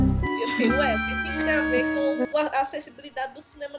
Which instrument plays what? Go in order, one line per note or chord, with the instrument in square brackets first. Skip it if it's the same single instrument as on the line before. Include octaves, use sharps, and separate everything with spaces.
[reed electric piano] D4 F#4 [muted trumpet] B5
[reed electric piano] D2 A3 E6 [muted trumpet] G5
[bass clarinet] D#4 [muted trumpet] C#5